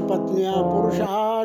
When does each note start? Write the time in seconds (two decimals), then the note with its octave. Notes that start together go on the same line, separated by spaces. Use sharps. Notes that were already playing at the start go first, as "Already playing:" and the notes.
Already playing: E3 G#3 C4
0.52 E2 D3 F3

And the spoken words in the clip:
पत्निया पुरुषा